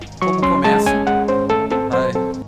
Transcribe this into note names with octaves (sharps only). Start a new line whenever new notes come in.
F#3 C#6
C#4 C6
G#3 A5
C#4 G#5
G#3 F#5
C#4 C5
A3 A4
C4 A4
F#3 C5
C4 A4